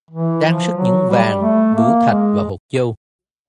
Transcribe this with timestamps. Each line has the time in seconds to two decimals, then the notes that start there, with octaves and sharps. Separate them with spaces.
0.11 E3
0.44 F3
0.77 F#3
1.10 G3
1.42 A3
1.75 A#3
2.08 G#3